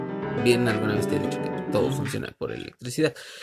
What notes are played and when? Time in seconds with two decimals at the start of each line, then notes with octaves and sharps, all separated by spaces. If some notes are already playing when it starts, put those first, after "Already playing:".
Already playing: C3 D#3 F3
0.09 G3
0.22 C#2
0.38 B3
0.52 F#3
0.66 E4
0.81 C#3
0.95 G3
1.10 D3
1.24 B3
1.39 F2
1.53 F#3
1.68 D3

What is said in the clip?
bien alguna vez te he dicho que todo funciona por electricidad.